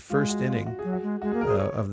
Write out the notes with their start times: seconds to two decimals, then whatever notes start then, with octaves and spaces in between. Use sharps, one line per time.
0.10 G#3 F4
0.29 F#4
0.47 F4
0.66 F#4
0.79 G#4
0.84 F#3
0.93 F#4
1.03 G#3
1.22 G#3 F#4
1.31 A#3 G#4
1.41 A#4
1.46 G#4
1.50 C5
1.59 C#5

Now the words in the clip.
first inning uh, of